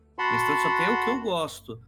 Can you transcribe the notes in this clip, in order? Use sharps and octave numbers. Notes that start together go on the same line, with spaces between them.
F#4 F#5 A5 B5 C6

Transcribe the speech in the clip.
Minha estante só tem o que eu gosto.